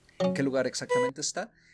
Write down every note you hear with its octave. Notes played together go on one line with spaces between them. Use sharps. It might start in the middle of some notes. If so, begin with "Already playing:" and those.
F#3 C#4
B4